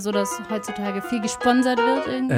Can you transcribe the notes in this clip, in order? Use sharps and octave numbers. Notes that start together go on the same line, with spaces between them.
B3
F4
B3
G#4 F#5
B3
F4
B3
B3 G#5
B3
F#4 A#4
F#4 D#5
C#5